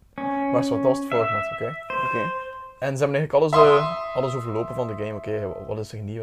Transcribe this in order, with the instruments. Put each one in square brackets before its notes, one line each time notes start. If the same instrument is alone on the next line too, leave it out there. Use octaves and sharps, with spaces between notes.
[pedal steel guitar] C#4
E5
C5
[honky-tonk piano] E5 C6 D#6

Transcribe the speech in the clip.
maar zo, dat was het format, oké? Oké. En ze hebben eigenlijk alles, eh, alles overlopen van de game. Oké, wat is er nieuw